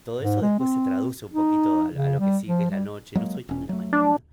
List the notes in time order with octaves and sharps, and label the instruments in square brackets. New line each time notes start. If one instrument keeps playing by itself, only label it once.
[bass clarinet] G#2
G#3
C4
D#4
C#3
G3
F3
G3
[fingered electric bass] F#3 G#3 A#3
E1 C#4
F#3 A3
[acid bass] D4